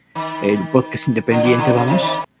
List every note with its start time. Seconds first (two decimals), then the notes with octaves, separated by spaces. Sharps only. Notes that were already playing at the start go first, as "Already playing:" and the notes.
0.15 D#3
1.31 D3
1.45 E3
1.58 D3
1.73 C#3
1.87 C3
2.02 D#3